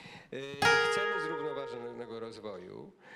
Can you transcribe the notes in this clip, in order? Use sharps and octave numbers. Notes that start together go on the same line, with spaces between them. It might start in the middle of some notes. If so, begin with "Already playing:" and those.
G#4 A#4